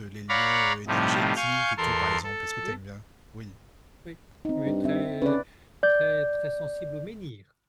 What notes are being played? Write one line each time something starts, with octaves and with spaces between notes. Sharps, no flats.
C#5 D5 F5 F#5 A#5 B5
A2 C3 F3 G3 D#4
F5 G#5 C#6 F6 G6
E2 A4 A#4 C6
A4
C4 D#4
G2
C4 E5
C#3 B4 D5
D5 G6